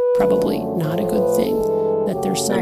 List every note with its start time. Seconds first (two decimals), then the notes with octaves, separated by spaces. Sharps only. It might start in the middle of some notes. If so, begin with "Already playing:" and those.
Already playing: B4
0.16 F#2 D3 F3 A3
0.81 A2 F3 A3
1.13 B4
1.46 G2 E3 G#3 A4
2.11 F#2 C#3 F#3 A3 G4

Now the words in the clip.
probably not a good thing. That there's some